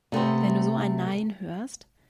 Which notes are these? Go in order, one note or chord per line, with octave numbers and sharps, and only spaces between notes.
C3 A3 B3 C5